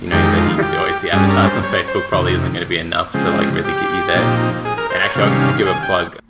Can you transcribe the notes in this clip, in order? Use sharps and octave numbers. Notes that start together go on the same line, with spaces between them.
F2 D#3 G#3 G4
F4
G4
G2 G3 C#4 G#4
A#4
C5
C#5
C5
F2 C3 D#3
C#3 F3 G#3 C4
G4
A#2 F3 C4 D#4
G#4
A#4
C5
C#5
C3 D#3 G3 C#4 F5
F5
G#5
G5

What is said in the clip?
You know that you see- always see advertised on Facebook. Probably isn't going to be enough to like really get you there. And actually, I'll, we'll give a plug.